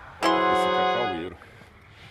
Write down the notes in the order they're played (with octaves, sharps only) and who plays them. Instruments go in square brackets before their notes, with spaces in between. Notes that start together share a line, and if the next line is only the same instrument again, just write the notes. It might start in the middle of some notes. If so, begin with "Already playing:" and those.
[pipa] E3 E4 C6 [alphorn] F#3 [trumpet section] G#4 F#5 [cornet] C5